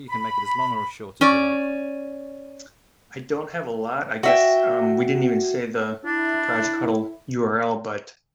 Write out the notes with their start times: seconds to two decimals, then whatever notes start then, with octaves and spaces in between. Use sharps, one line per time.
0.10 B5
1.21 C#4 D5
4.23 F#4 E5 G5
6.05 D4 E4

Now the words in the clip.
You can make it as long or as short as you like. I don't have a lot. I guess um, we didn't even say the, the Project Huddle URL, but